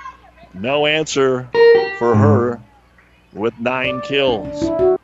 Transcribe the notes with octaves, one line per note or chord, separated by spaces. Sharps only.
A#4
G4
G#2
D5
D4
D4
E4
F#4